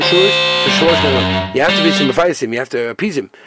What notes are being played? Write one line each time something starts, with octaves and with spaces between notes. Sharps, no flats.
F#4 C5
B1 G3
F#2
G3